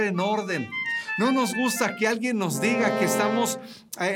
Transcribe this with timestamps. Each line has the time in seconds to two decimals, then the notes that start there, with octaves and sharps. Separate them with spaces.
0.15 D6
0.52 G4
0.72 C6
0.85 A#5
1.07 A5
1.23 G5
1.53 A5
1.76 F5
2.52 C3 G#3 A3 C4